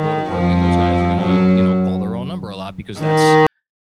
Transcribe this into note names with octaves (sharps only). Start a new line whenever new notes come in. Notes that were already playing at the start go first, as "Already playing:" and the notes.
Already playing: D#3
F2 F3
F#2 F#3
D#3